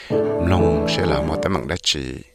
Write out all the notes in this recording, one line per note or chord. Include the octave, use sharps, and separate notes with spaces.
A2 A3 D4
E3 A3 D4
D3 G3 D4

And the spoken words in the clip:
mlong sẽ là một tấm bằng đá chỉ